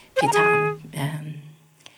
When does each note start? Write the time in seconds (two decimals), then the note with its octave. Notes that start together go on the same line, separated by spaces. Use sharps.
0.16 C5
0.22 G#5
0.27 A#5
0.33 G#4